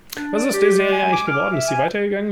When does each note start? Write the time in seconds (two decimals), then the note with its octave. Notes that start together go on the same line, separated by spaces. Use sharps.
0.17 D4
0.36 D5
0.54 G4
0.79 G#3
0.92 G#5
1.13 D6
1.27 F6
1.53 E5
1.68 G#5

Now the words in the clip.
Was ist aus der Serie eigentlich geworden? Ist sie weitergegangen?